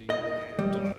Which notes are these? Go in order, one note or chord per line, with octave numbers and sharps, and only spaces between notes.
D#5
G3